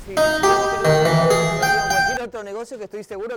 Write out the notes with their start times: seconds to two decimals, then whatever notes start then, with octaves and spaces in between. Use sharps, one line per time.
0.17 D#4
0.43 G4
0.85 D#3
1.05 E3
1.31 G#4
1.63 G5
1.90 G5